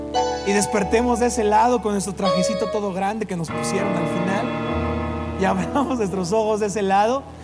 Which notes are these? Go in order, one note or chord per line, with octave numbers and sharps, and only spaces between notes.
B4 F#5 G#5 A5
C#5 D#5 C#6
A#2 D#3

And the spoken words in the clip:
y despertemos de ese lado con nuestro trajecito todo grande que nos pusieron al final y abramos nuestros ojos de ese lado,